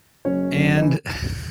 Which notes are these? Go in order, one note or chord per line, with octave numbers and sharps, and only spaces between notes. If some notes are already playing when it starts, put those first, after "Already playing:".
F#1 F#2 C#3 C#4 C#5
F#1 F#2 C#3
D#4
E3